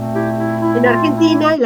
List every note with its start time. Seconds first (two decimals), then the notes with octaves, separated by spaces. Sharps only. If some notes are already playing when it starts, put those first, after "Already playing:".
Already playing: A#2 A3 C4
0.15 E4 G4
0.38 E4
0.61 E4
0.84 F4
1.16 E4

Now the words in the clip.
En Argentina, el